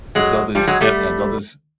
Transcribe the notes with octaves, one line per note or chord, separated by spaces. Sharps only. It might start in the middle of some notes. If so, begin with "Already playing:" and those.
F#3 G#3
F3 G3
F#3 G#3
G3 A3